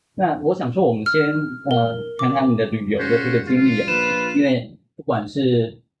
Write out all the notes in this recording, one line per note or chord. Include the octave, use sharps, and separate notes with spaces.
F6
A#4
D6
C#3 C#4 F#4 C5
C#2 F4
A#1 B4 E7